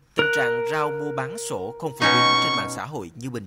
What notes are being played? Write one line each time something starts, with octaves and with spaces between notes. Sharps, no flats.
A#4 F#6
B2 C#4 D#4 C#6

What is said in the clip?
tình trạng rao mua bán sổ không phổ biến trên mạng xã hội như Bình